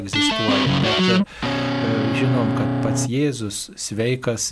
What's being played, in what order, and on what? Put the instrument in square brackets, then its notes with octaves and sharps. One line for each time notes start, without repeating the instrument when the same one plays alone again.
[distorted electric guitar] D4 A5
A3
C4 G#4
F#2 C#3
D4 F#4
F#3
[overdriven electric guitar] B2 C#4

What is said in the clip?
egzistuoja, bet žinom, kad pats Jėzus sveikas